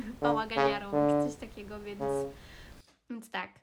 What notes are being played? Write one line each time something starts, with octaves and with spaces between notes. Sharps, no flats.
D3
C#3
D3
C#3